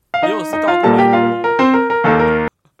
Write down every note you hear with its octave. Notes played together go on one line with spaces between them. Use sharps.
F5
D#4 D#5
D#4 D#5
F4 F5
A#2 G3 A#3 A4 A5
G4 G5
F4 F5
A#4
C4 C5
A#4
A#4
D#2 D#3 A#3 A4
A#4